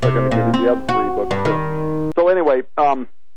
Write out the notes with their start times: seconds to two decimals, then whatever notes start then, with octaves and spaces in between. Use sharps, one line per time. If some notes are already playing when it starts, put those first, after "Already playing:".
0.02 C3
0.31 A#2
0.54 C4
0.89 F#4
1.31 G2
1.45 D#3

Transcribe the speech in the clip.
They're going to give you the other three books too. So anyway, um,